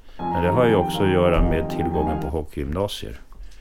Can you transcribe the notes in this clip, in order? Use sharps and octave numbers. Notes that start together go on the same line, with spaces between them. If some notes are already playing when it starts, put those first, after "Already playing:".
F2 G#5
A#5
D#3 G3 A#5
G#5
F2 G5
D#3 G3 F5
F2 D#5
D#5
D#3 G3 F5
F2 G5
G5
D#3 G3 G#5
F5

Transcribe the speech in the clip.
men det har ju också att göra med tillgången på hockeygymnasier.